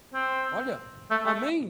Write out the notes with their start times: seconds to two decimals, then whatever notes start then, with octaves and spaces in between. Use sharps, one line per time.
0.14 C4
1.11 A3
1.27 A3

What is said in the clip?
olha, amém?